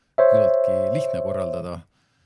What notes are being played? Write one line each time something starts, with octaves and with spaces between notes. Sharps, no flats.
C5 C#5 E5